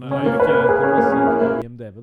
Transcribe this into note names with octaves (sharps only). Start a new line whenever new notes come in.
C#4
A#3
B4
B4
G#4
C#4
A#3
C#4
E4
A#3